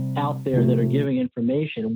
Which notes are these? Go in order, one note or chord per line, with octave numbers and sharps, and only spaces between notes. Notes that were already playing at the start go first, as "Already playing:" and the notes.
Already playing: C3 G3 C4
C3 F3 A3